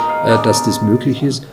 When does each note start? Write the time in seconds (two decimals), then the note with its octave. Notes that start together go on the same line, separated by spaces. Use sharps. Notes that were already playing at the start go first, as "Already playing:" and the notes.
Already playing: B2 G#3 D#4 A#4
0.09 F5
0.29 B2 G#3 D#4 D5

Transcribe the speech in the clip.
äh, dass das möglich ist.